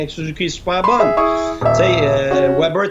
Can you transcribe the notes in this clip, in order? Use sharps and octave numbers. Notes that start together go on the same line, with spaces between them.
B5 C6
G#4 E5
E4 G#4 C#6 D#6
D#1 E5
C#4 F#4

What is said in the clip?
avec Suzuki est super bonne. Tu sais, euh, Weber,